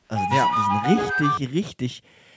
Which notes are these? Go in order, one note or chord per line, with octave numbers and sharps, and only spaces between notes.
G#5
B5
D#6
G#5
F#5
G#4
G6
D6